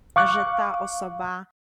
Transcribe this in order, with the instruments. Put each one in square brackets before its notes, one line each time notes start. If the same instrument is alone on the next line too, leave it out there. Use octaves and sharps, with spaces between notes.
[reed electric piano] F5 C#6 D6 F#6